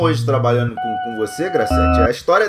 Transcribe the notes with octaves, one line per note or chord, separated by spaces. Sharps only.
A#2
F#5
D#2 C4 D#5 F#5 E6